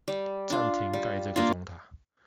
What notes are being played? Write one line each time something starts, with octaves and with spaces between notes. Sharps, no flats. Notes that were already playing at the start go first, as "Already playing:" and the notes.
G3
D4 F4
G3
A#3 D4 F4